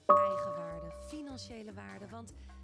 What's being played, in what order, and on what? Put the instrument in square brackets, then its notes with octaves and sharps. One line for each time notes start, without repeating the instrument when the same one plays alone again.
[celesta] D5 C#6 D#6